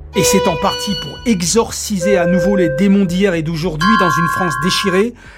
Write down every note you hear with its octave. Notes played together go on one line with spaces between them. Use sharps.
B4
F#6
C5
C6 C#6 F6 G6 G#6